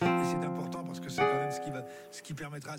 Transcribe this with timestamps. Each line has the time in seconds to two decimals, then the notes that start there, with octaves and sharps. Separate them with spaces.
0.01 F3 C4
1.18 G#4 D5 F#5